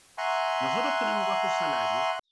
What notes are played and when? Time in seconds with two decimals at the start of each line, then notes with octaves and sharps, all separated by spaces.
0.18 E5 F#5 G#5 A#5 C6 C#6